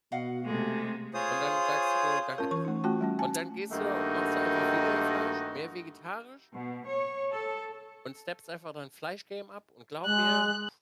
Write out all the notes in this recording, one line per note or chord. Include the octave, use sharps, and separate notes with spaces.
B2 F#4 D#5 F5 F#5
C3 G#3 A3
F4 G#4 C5 C#5 D#6
C#4 F4 A#4
E3 C#6
A3 D#4
A3 C#4 F4 F#4 G5
G3 A3 C#4
G#5 A5
G2 D#3 A3 A#3 D#4 F#4
B2
C#5
A4
G#3 F#6